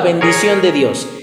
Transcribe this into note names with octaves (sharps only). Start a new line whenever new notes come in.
G#4 A#4 C#5